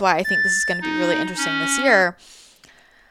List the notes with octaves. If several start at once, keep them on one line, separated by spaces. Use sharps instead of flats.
A6
D#4
C#4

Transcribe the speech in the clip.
why i think this is going to be really interesting this year.